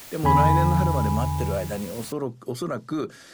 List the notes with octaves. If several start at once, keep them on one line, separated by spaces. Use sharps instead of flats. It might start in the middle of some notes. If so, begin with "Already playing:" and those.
E2 D3 G#5 B5